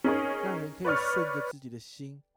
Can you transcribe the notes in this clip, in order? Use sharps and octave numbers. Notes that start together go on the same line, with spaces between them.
C#4 D#4 G#4 A#4 C#5
B4 C#5 D5 C#6 F6